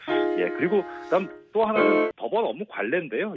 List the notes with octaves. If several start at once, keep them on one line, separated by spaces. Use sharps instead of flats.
D#4 F4 G#4
A3 D#4 F4 C5